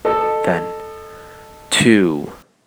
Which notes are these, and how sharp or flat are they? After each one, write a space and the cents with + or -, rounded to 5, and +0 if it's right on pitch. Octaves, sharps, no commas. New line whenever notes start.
A4 +0 D#5 -25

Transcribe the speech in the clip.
then, to,